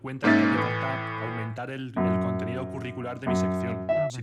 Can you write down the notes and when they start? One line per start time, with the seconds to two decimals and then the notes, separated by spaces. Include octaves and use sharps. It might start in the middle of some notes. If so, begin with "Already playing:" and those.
0.24 G#2 A#3 C#4 D#4 E5 A6
0.54 A2 E3
1.97 F#2
3.26 F#2
3.89 E5